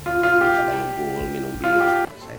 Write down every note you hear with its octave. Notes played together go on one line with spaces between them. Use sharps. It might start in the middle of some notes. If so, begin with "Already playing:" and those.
F4
F4
G4
F4
G4